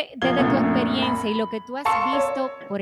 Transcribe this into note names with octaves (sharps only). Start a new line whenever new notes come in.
B2 F3 A#3 F5 G#6 G7
C2 F#2 A#2 D3 F3 A3
B5
F5 A5 C6 C#6 E6 C#7
C#5